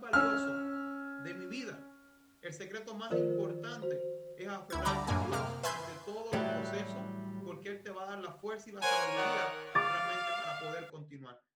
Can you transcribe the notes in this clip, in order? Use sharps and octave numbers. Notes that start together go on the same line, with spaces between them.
C#4 E6 F6
D#3 F3 F4 A#4 C5 D5
F#4 C5
D2 E4 G#6
D3 G3 D5 A#5 B5 D6
F#2 A2 D3 A#3 G#5
C3 A#3 D6 F6
B4 E5 G#5 C6 G6 G#6
A2 E3 F#3 G3
A#4 C5 C#5 F#5 G#5
D#3 D5 F#5
F5 D6 A6